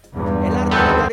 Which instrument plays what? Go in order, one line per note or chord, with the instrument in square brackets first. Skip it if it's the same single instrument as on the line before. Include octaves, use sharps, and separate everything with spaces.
[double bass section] E2 G2
[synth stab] G#1 D2 B3 [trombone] C4 [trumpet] A4